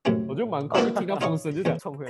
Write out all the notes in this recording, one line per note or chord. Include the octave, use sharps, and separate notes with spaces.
F#2 A2 C3 C#4
A#3 B3 D4 E4 F#4
D#4 F4 C#5 D#5 C#6
E2 C#4